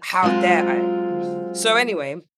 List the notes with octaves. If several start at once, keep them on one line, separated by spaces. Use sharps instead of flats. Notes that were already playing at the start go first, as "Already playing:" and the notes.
F#3 G#3 C4 F4 C5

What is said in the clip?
how dare i Mm. so anyway